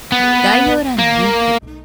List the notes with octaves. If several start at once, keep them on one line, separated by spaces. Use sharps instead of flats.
B3
A#3